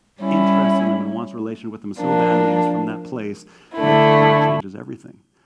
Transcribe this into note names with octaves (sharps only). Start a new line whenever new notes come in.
G3 C#4 E4
F3 A#3 D4
D3 A3 E4